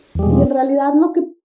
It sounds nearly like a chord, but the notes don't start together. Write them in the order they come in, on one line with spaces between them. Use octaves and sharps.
E2 G3 G#3 B2 F3